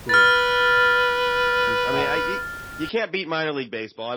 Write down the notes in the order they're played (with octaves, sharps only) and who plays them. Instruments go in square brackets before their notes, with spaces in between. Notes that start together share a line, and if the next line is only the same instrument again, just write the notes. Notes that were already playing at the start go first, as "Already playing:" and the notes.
[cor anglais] B4 [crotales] F6 A6